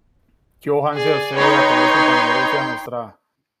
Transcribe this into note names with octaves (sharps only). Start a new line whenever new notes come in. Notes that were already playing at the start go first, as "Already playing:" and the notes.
G#4 D5
D#4 B4 C#5 G5 C6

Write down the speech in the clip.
Yo, Hanse, a usted, a todos los compañeros y a nuestra